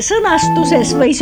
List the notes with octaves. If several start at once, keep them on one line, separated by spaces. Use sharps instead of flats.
A5
E3
B3 C#4
F4 A4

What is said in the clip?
sõnastuses võis